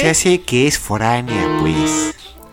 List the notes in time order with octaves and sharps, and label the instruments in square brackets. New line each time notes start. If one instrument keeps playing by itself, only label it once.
[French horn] D#3 [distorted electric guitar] A3 [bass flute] F4 [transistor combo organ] A#4
[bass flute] D#4 [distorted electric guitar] E4 A4